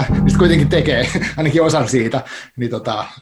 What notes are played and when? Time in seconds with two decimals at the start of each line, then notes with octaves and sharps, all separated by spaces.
0.09 G1 F2 D#3 G3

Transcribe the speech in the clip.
niin sitten kuitenkin tekee ainakin osan siitä. Niin tota,